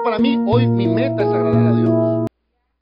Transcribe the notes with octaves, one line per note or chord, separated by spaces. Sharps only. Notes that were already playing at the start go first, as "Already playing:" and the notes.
Already playing: A#4
A#3
A#2
E4
G#4
A#2
E4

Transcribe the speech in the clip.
para mí, hoy mi meta es agradar a Dios.